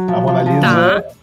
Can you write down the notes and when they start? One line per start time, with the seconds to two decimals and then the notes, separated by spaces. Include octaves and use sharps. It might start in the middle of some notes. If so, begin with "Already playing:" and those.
Already playing: F#3
0.08 F3
0.27 F3
0.46 F3
0.64 A#2